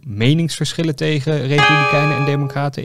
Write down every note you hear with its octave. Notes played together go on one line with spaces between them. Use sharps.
G#4 D5 G5 G#5